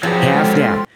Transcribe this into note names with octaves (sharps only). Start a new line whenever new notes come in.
F3 F#3 C4 G4 G#4 B4
G#3 A4 C6 F6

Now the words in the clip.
have เนี่ย